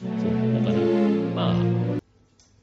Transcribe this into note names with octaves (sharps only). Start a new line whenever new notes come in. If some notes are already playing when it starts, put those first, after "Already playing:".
Already playing: B2 F#3 A3
G#3 C#4 F4 A4
A#2 F3 A#3
F#3 B3 D4